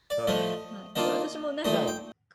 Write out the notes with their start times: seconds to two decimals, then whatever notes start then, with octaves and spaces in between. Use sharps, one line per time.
0.10 D5
0.27 A2 F3 A3 D#5
0.96 D#3 A#3 D4 F4 D#5
1.64 A#2 A3 D#4 D#5
1.88 G5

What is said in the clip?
はい。はい、で私もなんか、